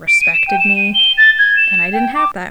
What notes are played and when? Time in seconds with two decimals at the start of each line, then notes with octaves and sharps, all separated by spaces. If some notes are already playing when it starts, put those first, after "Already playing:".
0.08 D7
0.21 D#7
0.34 E7
0.48 G5
0.60 E7
0.76 D#7
0.94 G7
1.18 A6
1.39 G#6
1.57 E7
1.93 G5
2.15 D6